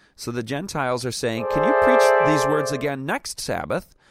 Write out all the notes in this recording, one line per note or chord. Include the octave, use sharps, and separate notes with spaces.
G#4 A4 C5 D5 E5